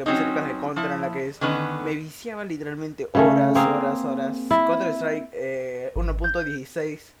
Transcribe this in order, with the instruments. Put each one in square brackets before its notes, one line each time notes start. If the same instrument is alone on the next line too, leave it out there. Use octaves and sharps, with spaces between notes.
[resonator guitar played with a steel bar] F#3 C4 C#4 D#4
F3 E4
D3 D#3 B3 C#4 B4
[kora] C#3 A3 C#4
A#3 C4 G#4 F5
E4
[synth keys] G#1
G6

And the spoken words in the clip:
a mis épocas de Contra en la que es me viciaba literalmente horas, horas, horas. Counter Strike eh, 1.16,